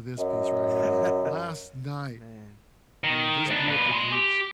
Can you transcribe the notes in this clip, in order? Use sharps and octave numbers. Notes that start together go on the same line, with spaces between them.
F#2 D#5
D#3
B3 D4
A#2 B4
G#5 C6
G4